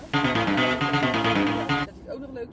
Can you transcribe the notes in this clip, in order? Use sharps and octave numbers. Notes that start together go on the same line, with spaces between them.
C#3
B2
A2
G2
B2
C#3
C#3
B2
A2
A2
G2
A2
C#3